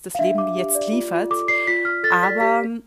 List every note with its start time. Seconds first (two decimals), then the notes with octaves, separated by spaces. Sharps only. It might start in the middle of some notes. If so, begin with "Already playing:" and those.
0.15 F5
0.19 D4 E5
0.38 D4 D6
0.56 G4
0.75 D5
0.93 F4
1.12 F4
1.30 A4 D6
1.48 D5 C7
1.67 F4 B6
1.85 F4 F6
2.03 A4 A6
2.23 D5 B6
2.41 G4 B6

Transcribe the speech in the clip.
das Leben jetzt liefert, aber